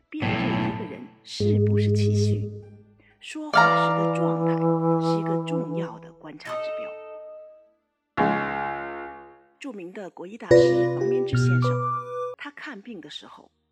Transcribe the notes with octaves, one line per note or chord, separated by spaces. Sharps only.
B1 A2
G#2 G#3
E3 D5 F5 A#5
D#4 A4 D#5
C#2 G#3
C3 F4 B4 D5 A#6
G4
B2 F6
B4 D6